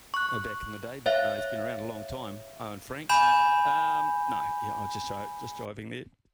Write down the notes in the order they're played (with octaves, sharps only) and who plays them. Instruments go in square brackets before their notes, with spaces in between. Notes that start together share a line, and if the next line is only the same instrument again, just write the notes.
[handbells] C#6 F#6
C#5 E5 F5 F#6
[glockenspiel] G#5 B5 G6 E7